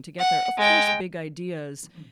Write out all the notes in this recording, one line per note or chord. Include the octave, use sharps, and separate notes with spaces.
F#5
G#3 G5